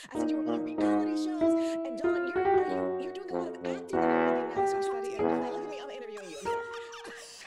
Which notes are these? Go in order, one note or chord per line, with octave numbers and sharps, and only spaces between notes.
A#2 D#4
A#2
G#2 D#4
E4
F4
F#4
G4
F#4
F#2
F2
F2
E2 F#4
G4
E2 G#4
A#4